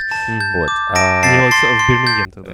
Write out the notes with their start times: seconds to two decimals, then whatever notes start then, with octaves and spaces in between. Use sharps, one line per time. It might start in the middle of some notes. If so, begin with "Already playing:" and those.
Already playing: G6 A6
0.11 A5
0.40 G6
0.68 D6
0.95 A5 A#6 D7
1.23 A5 A6 C7
1.51 C6 A6 C7
1.79 C6
2.07 G6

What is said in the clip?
Мгм. Вот. А- Не, вот в Бирмингем тогда.